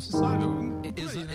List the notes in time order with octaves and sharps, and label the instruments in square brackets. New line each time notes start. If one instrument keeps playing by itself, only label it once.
[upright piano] G#2 D#3 G3